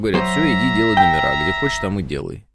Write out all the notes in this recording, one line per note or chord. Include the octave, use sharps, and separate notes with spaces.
F#3 C5 E5 A#5
G5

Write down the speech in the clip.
говорят, все, иди делай номера, где хочешь, там и делай.